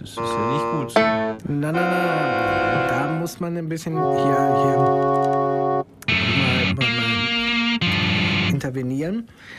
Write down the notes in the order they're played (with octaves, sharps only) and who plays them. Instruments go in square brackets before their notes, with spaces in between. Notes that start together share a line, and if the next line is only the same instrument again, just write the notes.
[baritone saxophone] A#2
[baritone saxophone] A2 [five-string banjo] A3 A4
[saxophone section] E3 A3 C4 D4 F4 F#4
[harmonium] C#3 F#4
[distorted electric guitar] F#2 A3
A#3
G2 F3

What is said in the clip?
Das ist ja nicht gut so. Na, na, na, na, da muss man ein bisschen hier, hier mal, mal, mal intervenieren.